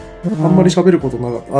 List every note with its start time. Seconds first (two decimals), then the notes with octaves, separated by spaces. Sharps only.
0.23 F3
0.30 A3
0.36 D#3